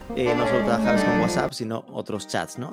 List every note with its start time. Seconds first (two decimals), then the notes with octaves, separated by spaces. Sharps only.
0.09 A#3
0.26 D3 A3 D4
0.37 A3 D4
0.44 C#4
0.50 G#3
0.60 G#3
0.73 A3
0.84 G#3 D#4
0.96 D3 G3 D4
1.07 F#3
1.19 F3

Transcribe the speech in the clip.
eh, no solo trabajabas con WhatsApp, sino otros chats, ¿no?